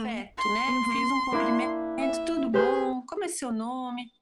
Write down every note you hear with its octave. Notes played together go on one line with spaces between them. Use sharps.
C6
A#3 D4 E4
E5
G4 G#4 B4 C5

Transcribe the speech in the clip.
afeto, né? Uhum. Eu fiz um cumprimento, tudo bom, como é seu nome?